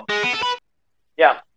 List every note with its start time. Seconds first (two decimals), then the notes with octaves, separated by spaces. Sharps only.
0.09 G#3
0.23 B3
0.33 A4
0.43 B4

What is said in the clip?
So,